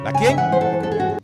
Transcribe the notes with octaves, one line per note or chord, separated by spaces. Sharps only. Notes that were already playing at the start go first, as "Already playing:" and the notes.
Already playing: C#3
G#5
E5
E3 F#5
C5
A4
E2 A4
G#4
F#4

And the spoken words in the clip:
¿La quién? La decapitan.